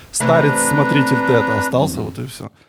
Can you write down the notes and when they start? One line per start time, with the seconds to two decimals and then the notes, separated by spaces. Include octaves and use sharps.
0.20 C3 E3 A3 D4 B4 A#5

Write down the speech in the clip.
старец-смотритель Тета остался, вот и все.